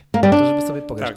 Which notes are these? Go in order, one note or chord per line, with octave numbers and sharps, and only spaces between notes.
A#3
G3
D4